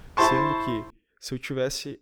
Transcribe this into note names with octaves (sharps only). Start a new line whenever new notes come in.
E4 C5 A5 C6 C#6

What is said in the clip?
Sendo que se eu tivesse